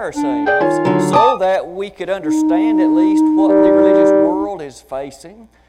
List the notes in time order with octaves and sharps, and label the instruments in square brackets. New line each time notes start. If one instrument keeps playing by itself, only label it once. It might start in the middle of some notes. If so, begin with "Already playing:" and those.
[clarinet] D4
[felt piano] G#4 D5 [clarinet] G5
[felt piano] D#3 C#5 G#5 [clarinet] F4
[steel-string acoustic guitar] D3 F#3
[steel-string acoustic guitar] G#5 A5 [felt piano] D6 [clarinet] D#6
[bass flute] D#4
[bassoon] G3